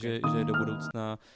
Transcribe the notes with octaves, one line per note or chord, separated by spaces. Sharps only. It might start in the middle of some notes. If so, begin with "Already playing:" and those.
D#3 A#3 D#6
F6